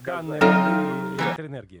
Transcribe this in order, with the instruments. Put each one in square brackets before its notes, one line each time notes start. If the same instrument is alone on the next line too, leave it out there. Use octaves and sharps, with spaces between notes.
[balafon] F#3 A4 C#5 [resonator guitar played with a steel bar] C4 D#4 F4
[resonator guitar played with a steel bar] E3 A#3 B3